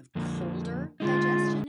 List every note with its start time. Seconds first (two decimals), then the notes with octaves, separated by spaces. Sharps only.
0.15 F2 D3 F3 A#3
1.00 D3 G#3 D#4 F4